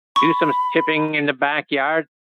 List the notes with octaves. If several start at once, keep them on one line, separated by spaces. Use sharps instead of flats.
B5 C#6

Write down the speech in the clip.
do some chipping in the backyard,